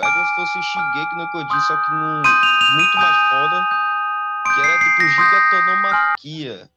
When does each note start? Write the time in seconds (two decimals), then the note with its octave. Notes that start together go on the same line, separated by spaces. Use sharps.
0.03 G#5 D6 F6 D7
0.77 G#5 D6 F6
1.50 C6 D#6 G6
2.24 C6 D#6 G6 D#7
2.43 F7
2.61 F7
2.79 D#7
2.97 G#5 D#6 G6
3.71 G#5 D#6 G6
4.45 C6 D#6 G6 D7
4.64 C7
4.81 C7
5.00 A#6
5.18 C6 D#6 G6
5.92 G#5 C6 F6